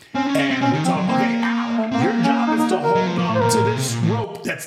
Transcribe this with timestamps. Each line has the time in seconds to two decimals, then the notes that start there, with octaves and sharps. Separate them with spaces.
0.15 C4 C#4
0.27 C#4
0.38 C#4
0.51 C4
0.61 C4 C#4
0.73 D#3
0.84 F3 C4
0.97 F#3
1.08 A#3 C4
1.78 A3
1.92 A#3 C4
2.02 A#3 C4
2.24 C#4
2.48 D#4
2.59 D#4
2.71 F#4
2.83 A#4
2.95 F#3
3.07 F3
3.18 F3
3.29 A2
3.35 C5
3.41 A#2 A#4
3.53 A2
3.65 A#2
3.76 C3
3.87 A#2
4.03 A2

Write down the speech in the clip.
and we told, okay, Al, your job is to hold on to this rope that's